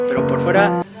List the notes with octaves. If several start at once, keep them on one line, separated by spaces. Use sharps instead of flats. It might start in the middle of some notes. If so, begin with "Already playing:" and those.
Already playing: B3
F#1
F3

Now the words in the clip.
Pero por fuera